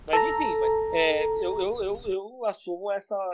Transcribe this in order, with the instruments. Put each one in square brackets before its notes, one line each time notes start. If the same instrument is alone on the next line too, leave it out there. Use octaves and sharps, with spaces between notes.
[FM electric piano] A4 A#5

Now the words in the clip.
Mas enfim, mas é, eu, eu, eu, eu assumo essa,